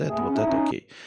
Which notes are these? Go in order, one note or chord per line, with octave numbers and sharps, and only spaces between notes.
G#3
A3 G#4
B3
C#4
D#4 E4
C#4 D#4